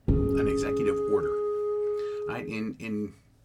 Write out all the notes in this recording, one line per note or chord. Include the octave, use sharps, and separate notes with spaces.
C#4 G#4